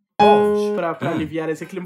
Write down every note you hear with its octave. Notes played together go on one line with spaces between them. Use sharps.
G#3 G#5